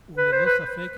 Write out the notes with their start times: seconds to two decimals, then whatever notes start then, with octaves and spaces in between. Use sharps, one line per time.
0.17 B4
0.32 C5
0.46 B4